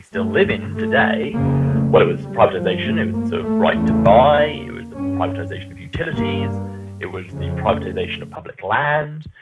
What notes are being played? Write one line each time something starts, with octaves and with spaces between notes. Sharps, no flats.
G2 A3
A3
F2 C#3 A#3
A3
G3
G3
G2 F3
A3
A#3
A3
E2 C#3 A3
A#3
G2 C#4
G2 A#3
F2 C#3
A3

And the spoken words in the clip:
still live in today, well, it was privatization, it was the sort of right to buy, it was the privatization of utilities, it was the privatization of public land.